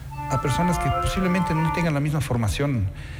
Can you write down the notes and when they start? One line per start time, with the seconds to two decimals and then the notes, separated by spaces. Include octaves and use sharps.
0.11 D4 A5
0.31 E6
0.38 D4
0.44 F6
0.52 E6
0.66 F4
0.72 D6
0.93 C5 E6
1.14 D6
1.21 D4
1.35 C6
1.49 D4
1.55 A#5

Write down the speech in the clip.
a personas que posiblemente no tengan la misma formación